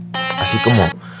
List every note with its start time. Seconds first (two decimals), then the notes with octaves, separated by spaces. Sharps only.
0.15 C4
0.38 C#4